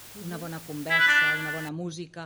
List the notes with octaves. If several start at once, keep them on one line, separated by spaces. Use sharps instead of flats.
E4
B4
D4